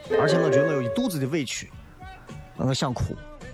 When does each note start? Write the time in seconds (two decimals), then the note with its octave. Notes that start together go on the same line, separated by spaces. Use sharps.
0.10 G#4 A4 C5 D#5
0.27 F4 G4 C#5
0.52 C#5